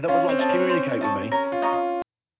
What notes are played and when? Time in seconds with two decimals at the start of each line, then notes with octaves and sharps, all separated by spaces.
0.08 C#4 F4
0.29 C4
0.39 A4 D#5
0.49 C#4
0.70 C5
1.01 D#5 A5 C#6
1.32 C#4 A#4
1.52 F4
1.62 D#5 A#5 C#6
1.73 F4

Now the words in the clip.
that would like to communicate with me?